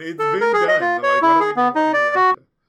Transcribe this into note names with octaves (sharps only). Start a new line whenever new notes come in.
A4
A#4
G#4
D#5
F4
C#5
E4
G#4
B3
D#4
D5
F#4